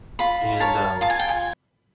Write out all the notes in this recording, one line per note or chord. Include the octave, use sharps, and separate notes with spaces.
F4 B5
A#4 C#5 A5
F4 A5
G#5
G5
G#5